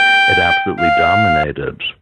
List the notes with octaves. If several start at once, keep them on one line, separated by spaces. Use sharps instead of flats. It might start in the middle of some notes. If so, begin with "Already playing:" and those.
Already playing: G5
F5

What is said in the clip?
it absolutely dominated